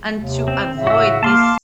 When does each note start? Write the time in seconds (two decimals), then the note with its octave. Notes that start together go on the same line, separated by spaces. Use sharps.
0.20 D#2 C3
0.48 C4
0.74 A2 C#3 E5
0.87 F#4 E6
1.23 A#3 A5 C6 D6 F6